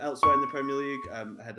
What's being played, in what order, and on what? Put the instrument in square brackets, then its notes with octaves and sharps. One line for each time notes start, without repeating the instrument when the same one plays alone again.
[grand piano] C#6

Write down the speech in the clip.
elsewhere in the Premier League um, ahead